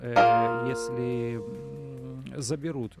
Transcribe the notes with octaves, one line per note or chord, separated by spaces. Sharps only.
A#3 F4 F#4 G#4 A#4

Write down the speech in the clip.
если заберут